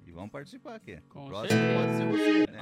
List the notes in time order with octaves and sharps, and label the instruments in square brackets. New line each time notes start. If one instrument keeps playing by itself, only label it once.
[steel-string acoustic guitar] B2 E3 A3
[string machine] D#4 G#4